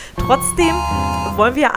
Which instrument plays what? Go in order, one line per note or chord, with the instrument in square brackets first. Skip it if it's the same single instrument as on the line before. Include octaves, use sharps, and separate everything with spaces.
[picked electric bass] F#1 C2 F3 [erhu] C#6
[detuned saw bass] D2 [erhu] F4 [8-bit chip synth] G#5 A#5
[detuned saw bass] E2 [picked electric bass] G2 C3